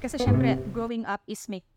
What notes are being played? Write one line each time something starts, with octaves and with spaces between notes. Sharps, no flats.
B3
G#2
C3